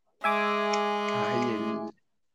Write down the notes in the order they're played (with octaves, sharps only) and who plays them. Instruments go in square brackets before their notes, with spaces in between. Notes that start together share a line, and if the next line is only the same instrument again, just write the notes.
[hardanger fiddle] G#3 [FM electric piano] E5 G#5 D6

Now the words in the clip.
ay, el,